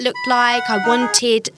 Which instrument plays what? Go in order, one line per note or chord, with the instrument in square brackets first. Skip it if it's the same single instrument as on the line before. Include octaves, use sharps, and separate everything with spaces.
[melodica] B5
F#5
D#4
G#4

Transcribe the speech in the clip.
looked like. I wanted